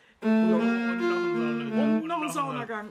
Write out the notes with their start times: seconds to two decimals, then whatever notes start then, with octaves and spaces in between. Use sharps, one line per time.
0.22 A3
0.59 A#3
0.99 F4
1.34 A#3
1.70 A3